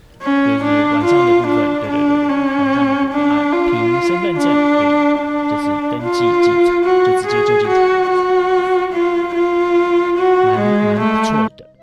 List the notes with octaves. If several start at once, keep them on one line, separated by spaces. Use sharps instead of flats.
C#4
D4
F4
D4
D4
C#4
D4
F4
D4
D4
F4
F#4
G#4
F#4
F#4
F4
F4
F#4
G#3
A3